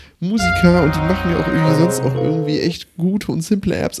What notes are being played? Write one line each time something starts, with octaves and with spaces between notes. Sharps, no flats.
A#1 F2 F5
F#3 C4 D#4
C3 G#4 C5
A4 B4 F5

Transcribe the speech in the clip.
Musiker und die machen ja auch irgendwie sonst auch irgendwie echt gute und simple Apps,